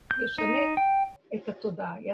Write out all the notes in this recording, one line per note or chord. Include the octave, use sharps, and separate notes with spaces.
G6
D#4
G5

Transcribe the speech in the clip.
ישנה את התודעה,